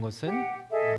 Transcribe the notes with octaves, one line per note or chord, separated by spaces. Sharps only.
G4 F#5
G#4 A4 D#5 E5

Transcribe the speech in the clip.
것은 어,